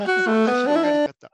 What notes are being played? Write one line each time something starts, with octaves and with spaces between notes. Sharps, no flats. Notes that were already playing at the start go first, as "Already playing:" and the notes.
F#4
A3
B3
D4
E4
D4